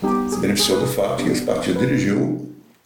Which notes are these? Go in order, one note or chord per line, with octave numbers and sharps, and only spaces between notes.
G3 B3 D#4 G4
G#4
G#4
B4
G#4
B3 D4 G4
B4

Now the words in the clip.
se beneficiou do fato que esse partido dirigiu